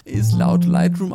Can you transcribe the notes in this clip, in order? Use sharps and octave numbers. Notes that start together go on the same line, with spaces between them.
A2
F3